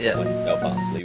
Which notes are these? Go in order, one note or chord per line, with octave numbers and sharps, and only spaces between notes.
F5
A#2 F#3 D#5
D#5
D#5
A#2 F#3 F#5
A#5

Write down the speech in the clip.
Yeah. on Wednesday or Barnsley.